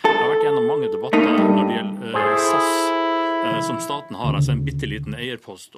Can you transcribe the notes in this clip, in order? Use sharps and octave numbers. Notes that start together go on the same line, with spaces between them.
A4
A3 A#3 D#4
G2
E4 G#4 A4 C5
D2 C#3